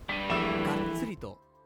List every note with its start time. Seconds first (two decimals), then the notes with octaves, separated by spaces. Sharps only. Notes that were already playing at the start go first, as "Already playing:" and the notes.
0.09 G2 G3 B6 D#7
0.30 A#1 E3 A3 E6 E7